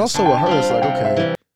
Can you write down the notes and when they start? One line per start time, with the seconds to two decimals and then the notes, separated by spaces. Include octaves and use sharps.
0.14 D3 A5
0.26 G5
0.37 A5
0.46 G3 C4 F4
0.70 F5
0.82 C3 G5
1.04 E5
1.16 E3 G3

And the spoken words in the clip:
also So- with her, it's like, okay,